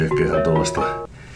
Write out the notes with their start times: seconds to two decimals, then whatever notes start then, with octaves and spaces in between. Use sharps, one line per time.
0.11 F#4
0.33 A#4 C#5 E5
0.56 F4
0.77 A#4 D#5 G#5 C#6